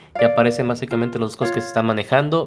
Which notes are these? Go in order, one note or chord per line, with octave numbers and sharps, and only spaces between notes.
D5 F5
F4
F4 C#5 F5